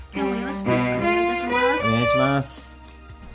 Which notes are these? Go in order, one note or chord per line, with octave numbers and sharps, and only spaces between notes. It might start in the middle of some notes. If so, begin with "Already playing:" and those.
G3
B2
F4
B4
D5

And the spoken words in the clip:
今日もよろしくお願いいたします。お願いします。